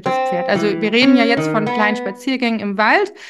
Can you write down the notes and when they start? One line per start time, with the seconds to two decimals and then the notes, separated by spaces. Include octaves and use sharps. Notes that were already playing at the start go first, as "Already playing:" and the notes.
0.06 C4
0.55 E3
1.02 C#4
1.37 D#3
1.66 B3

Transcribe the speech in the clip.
das Pferd. Also wir reden ja jetzt von kleinen Spaziergängen im Wald.